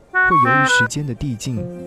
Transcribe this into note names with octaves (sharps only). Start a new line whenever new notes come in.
F#4
C#6
C4
B4